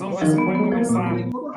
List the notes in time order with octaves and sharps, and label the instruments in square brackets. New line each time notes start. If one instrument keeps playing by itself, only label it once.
[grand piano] D#3 [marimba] F3
[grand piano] D#3
[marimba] B3
[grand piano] F#3
[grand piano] G#3 [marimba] B3
[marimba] F3 [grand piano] A#3
[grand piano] A#3
[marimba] A#2
[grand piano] F#3
[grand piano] F3 [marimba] B3